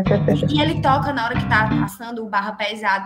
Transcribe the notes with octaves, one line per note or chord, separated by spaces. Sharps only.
D1 G#1 D2 E3
F#1 C2 G2
A#1 D#3 A#3 D4